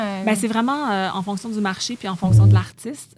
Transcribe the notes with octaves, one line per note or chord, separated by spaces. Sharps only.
F#3
A2
G#2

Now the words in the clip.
euh, Ben, c'est vraiment euh, en fonction du marché puis en fonction de l'artiste.